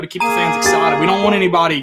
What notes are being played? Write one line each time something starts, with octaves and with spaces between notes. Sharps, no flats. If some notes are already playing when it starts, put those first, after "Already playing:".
A#3 G#4 A#5 D#7
G4 A6
A4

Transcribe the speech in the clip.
to keep the fans excited. We don't want anybody